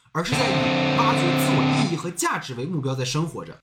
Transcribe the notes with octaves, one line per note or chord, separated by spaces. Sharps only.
D3 C4